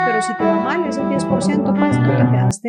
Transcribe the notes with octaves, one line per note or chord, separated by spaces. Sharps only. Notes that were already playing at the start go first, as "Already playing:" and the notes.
Already playing: E3 F#4
G3 E4
G3
A3 E4
G3
E3
F#3
G3
A3
G3
D4
B2
C#3
B2